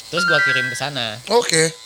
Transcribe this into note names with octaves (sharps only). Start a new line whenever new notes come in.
F6
G6
B6
G#6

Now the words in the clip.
terus gue kirim ke sana. Oke.